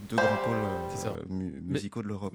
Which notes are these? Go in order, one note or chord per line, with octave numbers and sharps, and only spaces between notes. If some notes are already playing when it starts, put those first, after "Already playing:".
G3 C5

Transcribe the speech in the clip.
deux grands pôles euh, musicaux de l'Europe.